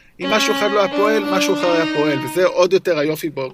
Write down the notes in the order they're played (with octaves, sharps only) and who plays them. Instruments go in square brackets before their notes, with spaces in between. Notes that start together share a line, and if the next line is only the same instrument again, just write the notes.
[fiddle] C#4
D4
D4
D#4